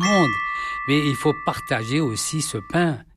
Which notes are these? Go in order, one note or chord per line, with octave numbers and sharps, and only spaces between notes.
C#6 D6 A6 B6 C7 E7